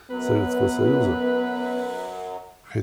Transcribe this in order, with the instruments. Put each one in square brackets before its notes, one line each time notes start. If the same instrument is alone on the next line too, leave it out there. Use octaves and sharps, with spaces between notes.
[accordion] F#2 F#3 [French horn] B3 [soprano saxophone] B4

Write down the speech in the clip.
Советского Союза. И